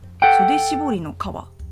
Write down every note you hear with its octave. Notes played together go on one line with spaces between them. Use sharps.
A4 F#5 G5